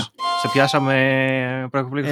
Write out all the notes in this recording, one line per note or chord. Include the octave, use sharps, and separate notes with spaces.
F5 C6
G5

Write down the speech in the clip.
αυτό. Σε πιάσαμε προ εκπλήξεως.